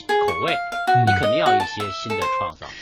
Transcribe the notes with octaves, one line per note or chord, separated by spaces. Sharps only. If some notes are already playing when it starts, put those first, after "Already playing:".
G#4
C#6
F5
F5
F#4
F#5
D#5
F#4
A5
E5
A4
C5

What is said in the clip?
口味，嗯你肯定要一些新的创造。